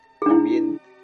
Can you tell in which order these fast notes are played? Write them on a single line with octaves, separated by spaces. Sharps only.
G#4 D4 E4